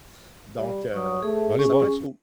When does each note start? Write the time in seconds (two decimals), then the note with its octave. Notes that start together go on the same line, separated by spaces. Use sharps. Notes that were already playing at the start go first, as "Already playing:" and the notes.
0.57 G3
0.93 F#3 C#6 D#6
1.23 A3 G#4
1.59 C#4 G#4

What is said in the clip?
Donc, euh, va aller ça voir peut être ça. cool.